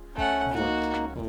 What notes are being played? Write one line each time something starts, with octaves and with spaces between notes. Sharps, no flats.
A3 C#4 F#5
A#3 D#4 F#4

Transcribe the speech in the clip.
Вот.